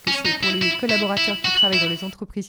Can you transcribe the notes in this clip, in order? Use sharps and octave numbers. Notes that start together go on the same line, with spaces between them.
C#4
D#4
E4
E4
E4
E4
F#4
E4